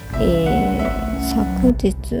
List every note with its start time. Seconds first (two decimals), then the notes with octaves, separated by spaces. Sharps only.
0.13 C#2 E5
0.46 A3 F#5
0.79 A3 E5
1.13 C#4
1.46 F#3